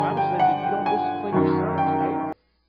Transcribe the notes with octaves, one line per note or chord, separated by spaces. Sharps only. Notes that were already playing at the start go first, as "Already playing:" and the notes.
Already playing: G2 D3 F3 G#5 A#5
G5
F#5
G5
G#5
F#2 D#3 F#3
G5
G5